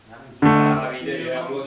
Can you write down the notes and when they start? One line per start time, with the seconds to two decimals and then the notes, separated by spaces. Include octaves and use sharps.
0.42 D3 A3